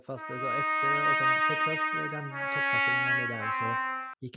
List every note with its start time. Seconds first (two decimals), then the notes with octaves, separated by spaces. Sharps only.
0.18 D#4
2.33 C#4
3.41 C4